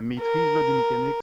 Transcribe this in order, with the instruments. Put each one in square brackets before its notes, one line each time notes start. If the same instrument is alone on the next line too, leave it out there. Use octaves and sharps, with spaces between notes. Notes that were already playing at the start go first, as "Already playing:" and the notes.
[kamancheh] A#4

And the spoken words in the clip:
maîtrise là, des mécaniques,